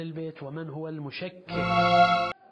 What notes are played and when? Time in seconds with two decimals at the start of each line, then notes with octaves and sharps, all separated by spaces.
1.48 A1 F3 F5 C#6 E6